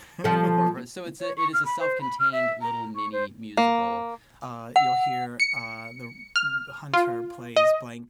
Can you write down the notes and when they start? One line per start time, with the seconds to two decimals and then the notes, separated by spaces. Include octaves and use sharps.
0.24 F3 A4
1.20 C#5
1.37 C#6
1.53 F6
1.65 B5
1.80 C5
2.01 B5
2.19 F6
2.32 E5
2.62 A#5
2.96 C#6
3.12 C5
3.57 A#3
4.76 F#5
5.40 C#7
6.36 F6
6.94 F4
7.57 D#5